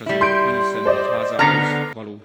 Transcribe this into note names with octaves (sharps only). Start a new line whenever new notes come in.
G3 E4
C6 G6 D7
C5 D5 D#5
D3 B3 A#5 F6 A#6 C7